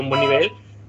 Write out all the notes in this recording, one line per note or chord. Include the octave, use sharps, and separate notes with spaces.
E5 B5